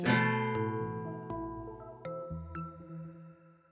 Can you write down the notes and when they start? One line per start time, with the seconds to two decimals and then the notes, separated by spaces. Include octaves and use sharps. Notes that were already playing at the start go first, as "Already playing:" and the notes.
0.05 B2 A3 C5